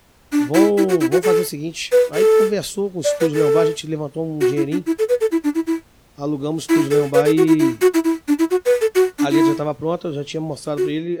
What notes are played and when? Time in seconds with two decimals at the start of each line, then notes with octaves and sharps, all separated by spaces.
0.32 D4
0.54 E4
0.77 E4
0.89 F#4
1.01 E4
1.12 F#4
1.24 A4
1.92 B4
2.15 A4
3.04 D5
3.20 B4
3.35 A4
4.41 F#4
4.57 E4
4.72 D4
4.86 E4
4.99 A4
5.09 B4
5.21 A4
5.32 E4
5.44 D4
5.55 E4
5.67 E4
6.69 E4
6.91 A4
7.14 B4
7.25 A4
7.37 F#4
7.47 E4
7.59 E4
7.81 F#4
7.94 E4
8.04 E4
8.28 D4
8.39 E4
8.51 F#4
8.65 B4
8.81 A4
8.95 F#4
9.19 D4
9.30 E4
10.77 F#4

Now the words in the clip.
vão, vão fazer o seguinte. Aí conversou com o estúdio Leão Bar, a gente levantou um dinheirinho, alugamos o estúdio Leão Bar e a letra já estava pronta, eu já tinha mostrado para ele.